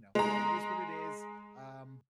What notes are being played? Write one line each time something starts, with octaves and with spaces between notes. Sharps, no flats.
G#3 A#5